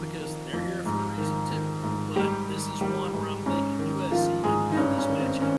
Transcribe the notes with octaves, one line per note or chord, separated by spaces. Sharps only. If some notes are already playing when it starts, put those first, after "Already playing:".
Already playing: F2 D#3
D#3
F2
G#2
D#3
D#3
G#2
G#2 G3 G4
D#3
D#3 G3 G4
G#2
G#2 C#4
D#3
D#3 F3 F4
G#2 G#3 G#4
D#4
G2 C#4
C#4
D#3
C4
D#3 C#4